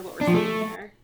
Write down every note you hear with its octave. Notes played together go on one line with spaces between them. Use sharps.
D4
F3
A3